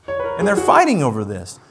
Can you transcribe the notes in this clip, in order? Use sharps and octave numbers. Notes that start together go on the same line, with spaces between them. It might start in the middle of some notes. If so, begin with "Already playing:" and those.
C#5
B4
A#4
G#4
F#4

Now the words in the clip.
and they're fighting over this.